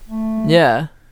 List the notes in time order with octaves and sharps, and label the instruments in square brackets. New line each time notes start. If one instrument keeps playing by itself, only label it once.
[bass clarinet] A3